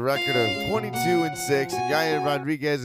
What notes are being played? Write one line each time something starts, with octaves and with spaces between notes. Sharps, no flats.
F4 F5
C#4
G#3
B2
A#3 F#5
C#3
F3 F#5
F3
F#4 G#5
B3
F#4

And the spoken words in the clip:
record of 22 and 6, and Yair Rodriguez